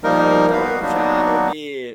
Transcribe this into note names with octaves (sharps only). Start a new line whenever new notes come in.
F3 G3 A#3 D#4 A#4
B3 F#4 B4 F5
F#3 A#3 B3 D4 D#4 F#4